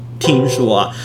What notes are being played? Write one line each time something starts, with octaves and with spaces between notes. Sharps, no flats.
F#4 G4 B4 C5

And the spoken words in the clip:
听说啊